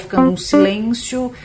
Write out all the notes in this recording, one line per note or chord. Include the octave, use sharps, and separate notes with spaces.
C4
D4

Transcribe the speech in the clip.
ficando um silêncio.